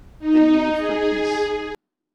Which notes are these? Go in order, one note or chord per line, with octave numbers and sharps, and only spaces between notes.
D#4
G#4